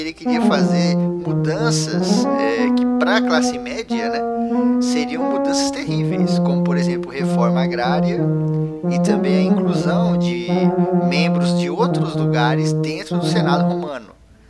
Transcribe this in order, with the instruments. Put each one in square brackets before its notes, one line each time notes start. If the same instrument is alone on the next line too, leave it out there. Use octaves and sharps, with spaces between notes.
[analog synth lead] B3
A#3
G#3
F#3
F3
D#3
D#3
F3
F#3
G#3
B3
C#4
B3
A#3
A#3
B3
B3
C#4
D#3
F#3
F3
F3
F3
D#3
F3
G#3
F#3
F#3
G#3
F#3
F3
D#3
F3
F3
F#3
F3
F#3
F3
F#3
F3
F3
F3
D#3
D#3
F3
D#3
F3
D#3
F3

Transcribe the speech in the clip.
ele queria fazer mudanças é, que para a classe média, né, seriam mudanças terríveis, como por exemplo reforma agrária e também a inclusão de membros de outros lugares dentro do Senado romano.